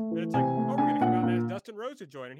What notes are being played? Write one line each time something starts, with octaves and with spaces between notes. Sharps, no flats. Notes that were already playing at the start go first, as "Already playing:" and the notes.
Already playing: A3
E3
C3 G#5
A3
D4 G#5
A#2 F#5
A#2